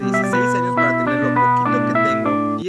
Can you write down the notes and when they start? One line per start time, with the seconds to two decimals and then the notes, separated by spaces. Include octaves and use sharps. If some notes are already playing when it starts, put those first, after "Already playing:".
Already playing: B2 G3 G4
0.14 E5
0.24 D5
0.33 B2 B3 B4
0.77 B2 E4 E5
1.07 D4 D5
1.22 B2
1.36 B3 B4
1.65 A2 D4 D5
1.95 E4 E5
2.10 A2
2.25 D4 D5